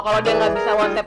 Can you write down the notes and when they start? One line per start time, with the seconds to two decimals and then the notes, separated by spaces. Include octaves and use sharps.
0.12 B2
0.25 E3 G#4 B4 D5 E5
0.55 A#4
0.80 G3 G#3 D#4 F4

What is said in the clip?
kalau dia nggak bisa one step